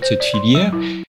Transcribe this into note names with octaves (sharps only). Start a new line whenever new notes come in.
C5
D5
C6
F#3
E4